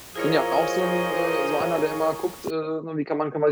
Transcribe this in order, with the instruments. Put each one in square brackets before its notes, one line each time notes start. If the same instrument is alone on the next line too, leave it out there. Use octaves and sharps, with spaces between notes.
[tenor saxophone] F3 [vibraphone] E4 F5 [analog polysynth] G#4 A#4 C#5 [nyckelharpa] D#5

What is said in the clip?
bin ja auch so, ein, äh, so einer, der immer guckt, äh, wie kann man,